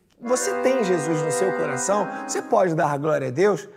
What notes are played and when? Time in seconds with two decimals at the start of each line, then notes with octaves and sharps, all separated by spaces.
0.25 E4 F#4 B4 C#5 D5 F5
0.40 B3 G4 B4 C5 F5 A#5
1.89 G#3 C4 C#4 D#4 G#5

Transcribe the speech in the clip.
você tem Jesus no seu coração, você pode dar glória a Deus.